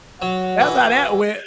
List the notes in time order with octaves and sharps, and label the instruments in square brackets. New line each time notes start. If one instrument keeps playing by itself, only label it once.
[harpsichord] F#3 [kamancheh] F#4
[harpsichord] E3